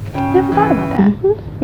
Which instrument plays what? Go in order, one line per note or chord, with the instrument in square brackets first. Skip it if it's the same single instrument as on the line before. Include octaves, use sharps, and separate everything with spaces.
[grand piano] C#3 G5
E3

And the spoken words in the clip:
never thought about that, mm-hmm.